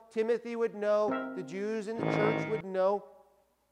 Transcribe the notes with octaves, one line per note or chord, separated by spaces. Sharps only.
C4 A#4 E5
A1 D#3